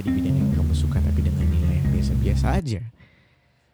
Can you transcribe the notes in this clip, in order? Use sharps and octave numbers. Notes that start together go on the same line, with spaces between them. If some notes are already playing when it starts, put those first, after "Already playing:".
D#2 C4
C#3
G#3
D#2 A#3
C#3
D#2 G#3
C#3
D#2 G3
D#3
C#3 F3
C2 G#3
A#2
C2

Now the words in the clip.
di bidang yang kamu suka tapi dengan nilai yang biasa-biasa aja.